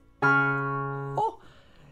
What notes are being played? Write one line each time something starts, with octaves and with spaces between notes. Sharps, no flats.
C#3 G#5 B5 C#6 F6